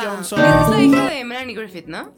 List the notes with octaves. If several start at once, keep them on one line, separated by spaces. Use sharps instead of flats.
D#3 D4 D#4
A#1 D6
D3 A3
C#4
C5 E5